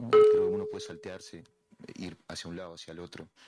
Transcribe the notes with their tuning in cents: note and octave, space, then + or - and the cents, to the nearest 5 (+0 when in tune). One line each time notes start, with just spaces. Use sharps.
G#4 +45